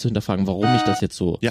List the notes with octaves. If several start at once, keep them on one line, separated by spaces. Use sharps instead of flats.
D#4 F#5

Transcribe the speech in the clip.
zu hinterfragen, warum mich das jetzt so ja.